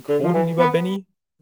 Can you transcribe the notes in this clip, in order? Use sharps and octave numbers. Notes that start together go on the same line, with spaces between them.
D3
F3
E3
B3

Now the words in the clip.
Quoten, lieber Benny?